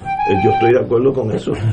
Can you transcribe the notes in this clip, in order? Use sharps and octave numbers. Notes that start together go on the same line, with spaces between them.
G5
G#5
G5
G5